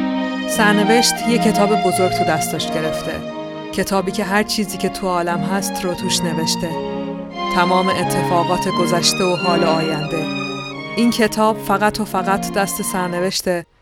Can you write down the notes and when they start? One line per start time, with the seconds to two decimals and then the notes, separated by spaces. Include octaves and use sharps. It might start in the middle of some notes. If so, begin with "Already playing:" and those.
Already playing: G3 C4 D#4
0.16 D#5
0.51 F3 A#3 D#4
0.85 G5
1.19 F3 G#3 D#4 F5
1.88 A#2 F3 G#3
2.55 D#3 A#3 C#4 F4 D#5
3.23 D#3 G#3 D#4 D#5
3.92 G3 A#3 F4
4.60 G3 C#4 F4 F5
5.28 G3 A#3 C#4 F5
5.62 G#5
5.96 A#2 F3 A#3 A#5
6.65 F3 G#3 C#4
7.33 G3 C4 F4 C6
8.01 C#3 G#3 D#4 G#5
8.36 A#5
8.69 D#3 G3 A#3 C6
9.03 D#6
9.38 D#3 G3 C#4 F4 F6
10.06 C#3 G3 C#4 D#6
10.74 D#3 G#3 D#4 C#6
11.43 C#3 G#3 D#4
12.11 F3 A#3 C#4 F4
12.45 C6
12.79 D#3 A#3 D#4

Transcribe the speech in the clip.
سرنوشت یه کتاب بزرگ تو دستش گرفته. کتابی که هر چیزی که تو عالم هست رو توش نوشته. تمام اتفاقات گذشته و حال آینده. این کتاب فقط و فقط دست سرنوشته